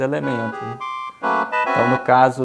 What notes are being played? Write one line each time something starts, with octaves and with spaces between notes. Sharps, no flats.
C#4 B4
G4 G#4
C6 D6
F#3 A3 A#3 C#4 B4
B4 D#5 A5 B5
C4 C#4 F#4 B4 E5 G#5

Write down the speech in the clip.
elementos. Né. Então, no caso